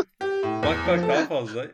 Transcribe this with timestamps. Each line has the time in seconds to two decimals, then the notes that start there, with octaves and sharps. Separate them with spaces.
0.21 G4
0.43 A2
0.63 E2
0.85 F3
1.03 A4